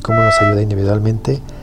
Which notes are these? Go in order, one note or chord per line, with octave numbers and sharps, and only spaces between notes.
E5